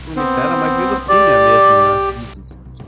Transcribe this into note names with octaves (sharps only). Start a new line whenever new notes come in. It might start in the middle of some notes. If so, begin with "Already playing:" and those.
B3 C4 C5
G4 D5